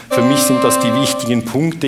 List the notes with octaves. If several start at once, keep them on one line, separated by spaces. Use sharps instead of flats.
C4 D5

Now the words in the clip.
Für mich sind das die wichtigen Punkte.